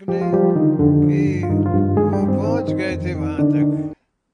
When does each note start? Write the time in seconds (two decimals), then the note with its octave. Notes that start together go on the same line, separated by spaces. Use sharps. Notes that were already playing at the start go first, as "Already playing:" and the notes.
0.08 F3 G4
0.21 F4
0.33 F3 G3 G4
0.56 D3 D#3 D#4
0.79 F2 D3 D4
1.03 F3
1.26 G2
1.43 F4
1.50 G2 D#3 D#4
1.66 F3 F4
1.73 G2
1.97 D#3 G#3 G#4
2.13 G3 G4
2.21 G2
2.29 C4
2.44 D#3 C4
2.68 D#3
2.91 F2
3.15 D#3
3.38 D3 D#3 D4
3.62 D#3